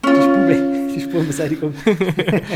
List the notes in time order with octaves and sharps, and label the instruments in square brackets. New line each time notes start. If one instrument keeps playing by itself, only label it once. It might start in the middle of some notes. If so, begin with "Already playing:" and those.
[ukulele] C#4 F4